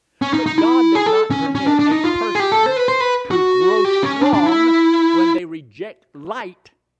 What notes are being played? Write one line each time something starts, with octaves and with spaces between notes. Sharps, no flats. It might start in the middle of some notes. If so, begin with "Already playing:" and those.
C#4
D#4
D#4
E4
G#4
A4
C#4
C#4
D4
D4
D#4
F4
G#4
G4
A4
C5
B4
C5
B4
F#4
G4
C#4
D4
D4
E4